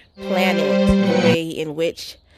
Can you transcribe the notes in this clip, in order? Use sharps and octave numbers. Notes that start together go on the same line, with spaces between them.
G3 C5
A#2 F#3 B4 G5 G6 C#7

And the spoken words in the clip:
planet the way in which